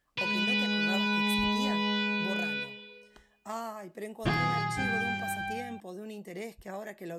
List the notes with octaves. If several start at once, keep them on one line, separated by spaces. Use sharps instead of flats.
G#3 B4
A#2 D#3 F#3 G#4
G2 G5